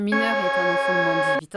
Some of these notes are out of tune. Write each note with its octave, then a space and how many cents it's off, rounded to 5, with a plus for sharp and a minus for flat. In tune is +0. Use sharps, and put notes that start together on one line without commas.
C#4 -30 C#5 +0 G#5 +0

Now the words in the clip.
mineur est un enfant de moins de 18